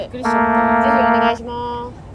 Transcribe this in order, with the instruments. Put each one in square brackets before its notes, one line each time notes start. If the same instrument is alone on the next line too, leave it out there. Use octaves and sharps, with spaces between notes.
[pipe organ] A3 A#3